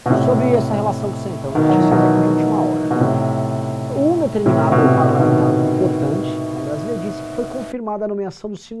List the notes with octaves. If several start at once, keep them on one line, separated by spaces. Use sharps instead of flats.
B2
A2 C3
B2 D#3
F#3
E3
B2 D#3
B2
A2 C3
A2 C3
B2
A2 C3
B2 D#3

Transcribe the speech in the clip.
Sobre essa relação com o Centrão, Ah. notícias aqui de última hora, né? Vamos ver. Um determinado parlamentar importante, lá em Brasília, disse que foi confirmada a nomeação do Ciro